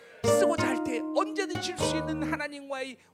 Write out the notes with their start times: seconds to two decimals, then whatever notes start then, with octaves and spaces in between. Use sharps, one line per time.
0.24 A#3 D4
0.58 D#4 F4
1.55 F#4
1.78 D#2 D#4 B4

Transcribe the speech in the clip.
쓰고자 할 때 언제든지 줄 수 있는 하나님과의